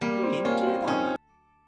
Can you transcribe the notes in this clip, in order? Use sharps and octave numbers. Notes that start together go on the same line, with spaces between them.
G3 A#3
C4
A#3 C#4 F4
C4
C4 C#4 D#4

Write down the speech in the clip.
您知道吗？